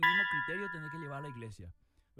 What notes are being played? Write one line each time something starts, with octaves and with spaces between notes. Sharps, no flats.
B5 F6 G#6 A6